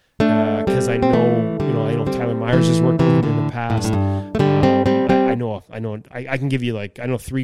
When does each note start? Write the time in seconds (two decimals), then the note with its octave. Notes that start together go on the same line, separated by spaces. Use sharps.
0.20 A3 D4
0.67 G3 C4
1.03 C4
1.13 E3 A3
1.60 D3 G3
2.07 G3 C4
2.53 E3 A3
2.99 C3 E3
3.23 A2 D3
3.70 A2
3.77 G2
3.84 A2
3.93 G2
4.35 A3
4.39 D3 G3
4.63 G3 C4
4.86 G3 C4
5.09 G3 C4